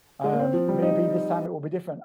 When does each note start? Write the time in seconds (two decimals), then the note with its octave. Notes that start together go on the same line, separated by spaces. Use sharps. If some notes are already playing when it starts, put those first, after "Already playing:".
0.24 G#3
0.33 A#3
0.39 C4
0.53 F3
0.68 G3
0.82 D#4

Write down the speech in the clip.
um, maybe this time it will be different.